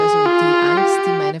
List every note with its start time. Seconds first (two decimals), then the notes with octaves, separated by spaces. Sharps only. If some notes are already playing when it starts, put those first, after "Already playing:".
Already playing: G#4
0.26 F4
0.77 G4